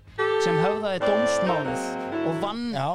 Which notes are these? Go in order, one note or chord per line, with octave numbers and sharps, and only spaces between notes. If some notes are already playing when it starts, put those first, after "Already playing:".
G4 A4
A2 C4 D5
D#4 A4 A#4 C5 E5
F#3 G#3 A#3 C4
D3 F#3 E4